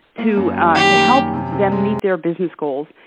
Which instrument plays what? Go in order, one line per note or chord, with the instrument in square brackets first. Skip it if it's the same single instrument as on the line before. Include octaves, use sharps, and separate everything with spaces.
[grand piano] A#3
F#2
G3
[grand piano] D#3 [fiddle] G4
[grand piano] A#3
F#2
C3
C3
G#3